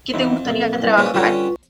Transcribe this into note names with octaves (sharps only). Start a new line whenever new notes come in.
F2 E3 D#4 E4
B1 A#3 A4 E5
G3 E4 B4
A#1 G#3 C#4 B4 C5 D5 F5 C#6
D3 G3 C#4 F4